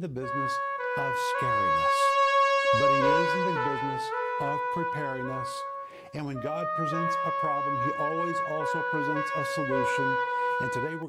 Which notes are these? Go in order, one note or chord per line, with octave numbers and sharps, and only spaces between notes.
C#5
B4
C#5
B4
A4
B4
C#5
D#5
C#5
B4
C#5
B4
B4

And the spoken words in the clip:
the business of scaring us but He is in the business of preparing us. And when God presents a problem, He always also presents a solution. And today we're